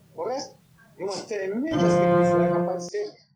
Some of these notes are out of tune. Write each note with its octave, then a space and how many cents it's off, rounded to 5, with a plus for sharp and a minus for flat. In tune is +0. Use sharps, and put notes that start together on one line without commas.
F3 +0